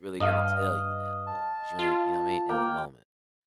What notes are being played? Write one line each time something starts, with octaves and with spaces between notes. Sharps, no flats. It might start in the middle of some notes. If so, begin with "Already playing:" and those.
G2 D#5 F5
A5
F4
A#3 G5